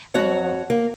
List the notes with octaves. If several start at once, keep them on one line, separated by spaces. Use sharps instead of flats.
F2 F#4 C#5 F#5
A#3